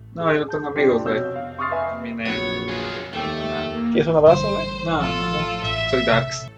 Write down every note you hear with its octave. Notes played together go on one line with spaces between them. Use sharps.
G#4
C4 D4 F4 G4 B6
B2 C#5 E6 G6
F5
C6 C#6 D#6 F6 A6 C7
B4 E5 G#5
A#1 F#3 B3 C#5
F4 G#4
D#2 G3 A3
A#3
A1 D3 G3 C5
F3 F4 A4
A1 E5
C3